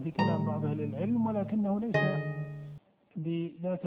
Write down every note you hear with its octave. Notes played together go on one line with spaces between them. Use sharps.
A2 D3 G3 A3 A#5
D3 D#3 G#4 D#5